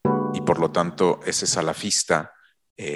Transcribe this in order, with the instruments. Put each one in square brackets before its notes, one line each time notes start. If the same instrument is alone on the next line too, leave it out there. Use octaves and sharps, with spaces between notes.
[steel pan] D3 G#3 A#3 F#4 G4 B4